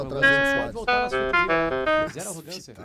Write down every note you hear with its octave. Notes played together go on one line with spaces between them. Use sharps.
C#4
B3
C3
F4
E3
C3
D#4